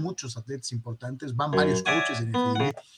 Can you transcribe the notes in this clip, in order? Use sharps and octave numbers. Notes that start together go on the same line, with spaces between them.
F#2
C#5 D5 E5 F#5 G#5
B3
C#3 F#5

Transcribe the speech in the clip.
muchos atletas importantes, van varios coaches de NFL